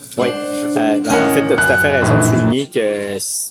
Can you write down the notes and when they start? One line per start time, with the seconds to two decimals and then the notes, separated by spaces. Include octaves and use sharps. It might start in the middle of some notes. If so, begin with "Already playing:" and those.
0.19 D4 C5 F#5
1.10 A1 D#3 C#4 A#4 F#5
1.58 F#2 F#6
2.02 A#1 A2 D#3 E3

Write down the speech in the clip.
Oui. Euh, ben, en fait, tu as tout à fait raison de souligner que